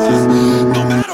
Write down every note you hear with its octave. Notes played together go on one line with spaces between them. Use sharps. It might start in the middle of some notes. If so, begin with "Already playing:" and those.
Already playing: A3 E4
B2
B2
B2
B2